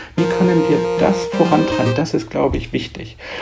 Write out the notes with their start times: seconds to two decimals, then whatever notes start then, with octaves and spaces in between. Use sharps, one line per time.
0.18 F3 A#4
1.33 G3 C5
1.45 F3
1.52 G3
1.72 D#4
1.86 G4